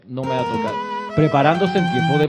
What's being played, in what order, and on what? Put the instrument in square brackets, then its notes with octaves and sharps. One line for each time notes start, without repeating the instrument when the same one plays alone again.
[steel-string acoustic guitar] C4 [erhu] A#4
[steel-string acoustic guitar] B3
A#3
A3
[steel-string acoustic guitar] G#3 [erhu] B4
[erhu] E5
[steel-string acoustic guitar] F#3 [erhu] G5
[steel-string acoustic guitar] F#3
F3
F#3
E3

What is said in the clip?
no me va a tocar. Preparándose en tiempo de